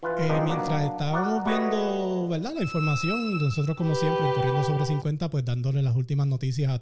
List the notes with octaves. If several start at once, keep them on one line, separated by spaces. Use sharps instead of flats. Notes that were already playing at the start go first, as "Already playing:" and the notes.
E3 F4 B4
D#3 F3 G#3 C4 D4 D#4
F#3 A#3 D4
F#4 A#4 D5 F#5
G3 A3 F#4 B4 C#5 D#5
E6
G4 B4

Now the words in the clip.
eh, mientras estábamos viendo, ¿verdad? La información, nosotros como siempre en Corriendo sobre 50, pues dándole las últimas noticias a